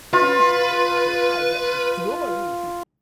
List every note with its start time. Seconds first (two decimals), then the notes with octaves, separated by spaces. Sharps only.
0.13 F4 B4